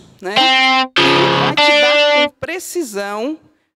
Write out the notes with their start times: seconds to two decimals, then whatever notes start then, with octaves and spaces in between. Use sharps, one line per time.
0.37 C4
0.98 C#3 F3
1.58 D4